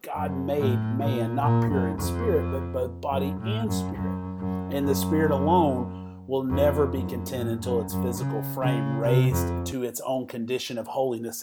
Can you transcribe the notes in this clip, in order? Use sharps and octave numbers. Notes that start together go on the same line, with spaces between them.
F#2
A2
A#2
A#2
F#2
F2
F#2
A2
F#2
F#2
F#2
F#2
F2
F#2
A2
F#2
F#2
C#3
C#3
C3
F2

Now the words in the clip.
God made man not pure in spirit, but both body and spirit. And the spirit alone will never be content until its physical frame raised to its own condition of holiness